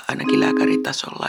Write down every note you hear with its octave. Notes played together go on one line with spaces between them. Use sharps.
C4 D#4 G#4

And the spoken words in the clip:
ainakin lääkäritasolla,